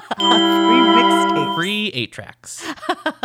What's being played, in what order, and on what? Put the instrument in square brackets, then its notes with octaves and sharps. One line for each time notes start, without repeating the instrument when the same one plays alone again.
[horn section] G3 F5 B5 [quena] E4 [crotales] G7